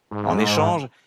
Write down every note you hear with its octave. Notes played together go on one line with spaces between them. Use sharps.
G#2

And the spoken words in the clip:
En échange,